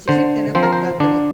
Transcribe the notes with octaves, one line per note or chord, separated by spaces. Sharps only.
D3 C5
F3 C4 C5
A#4
C5
D3 D4